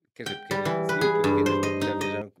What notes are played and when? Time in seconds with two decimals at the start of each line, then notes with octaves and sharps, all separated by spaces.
0.26 G5
0.51 G3
0.65 E3
0.89 B4
1.01 G#4
1.24 G2
1.46 C5
1.63 D#5
1.81 D#4
2.01 D#5